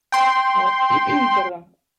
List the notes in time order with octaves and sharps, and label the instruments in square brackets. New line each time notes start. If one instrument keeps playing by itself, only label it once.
[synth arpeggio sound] G5 C6